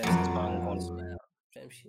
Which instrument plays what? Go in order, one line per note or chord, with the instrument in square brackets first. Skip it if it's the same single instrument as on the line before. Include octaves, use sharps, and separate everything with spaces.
[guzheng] F2 F#3